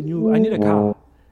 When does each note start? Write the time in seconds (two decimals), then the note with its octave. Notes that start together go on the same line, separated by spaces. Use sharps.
0.18 A3
0.56 G#2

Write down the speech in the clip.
new, I need a car.